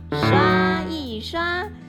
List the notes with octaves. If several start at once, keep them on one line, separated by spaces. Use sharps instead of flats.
D3
A2
F#3